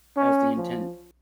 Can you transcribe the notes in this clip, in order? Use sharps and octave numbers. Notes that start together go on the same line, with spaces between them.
C#4
F3